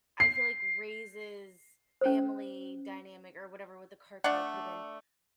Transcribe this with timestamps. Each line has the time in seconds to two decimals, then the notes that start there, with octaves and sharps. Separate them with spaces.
0.20 C7
2.01 C#4 C5
4.24 A3 D4 D5 F#5